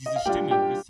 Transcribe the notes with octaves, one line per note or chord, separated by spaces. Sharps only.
D#5
F5
A#2 G3 D4 F4 G4 G5
G4 G5